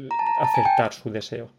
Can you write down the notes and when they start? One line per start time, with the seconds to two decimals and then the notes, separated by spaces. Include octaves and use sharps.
0.11 A#5
0.19 A5
0.27 A#5
0.44 A5
0.54 G#5
0.65 G5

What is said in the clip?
acertar su deseo.